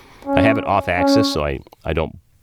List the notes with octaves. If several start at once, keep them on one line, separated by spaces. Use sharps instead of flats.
C#4
C#4